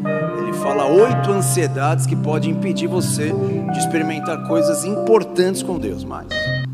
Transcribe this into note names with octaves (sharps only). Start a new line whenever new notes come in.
A#4 D#5
F4
G#4 D#5
D5
F3
A2
G4
E3
F#5
D#6
D5
F4
C4
F1
F2 D#4 D#5